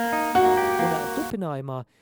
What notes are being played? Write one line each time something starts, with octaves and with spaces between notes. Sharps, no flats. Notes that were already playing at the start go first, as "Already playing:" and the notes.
Already playing: A#3
D#4
A#3 F#4
G4
A#3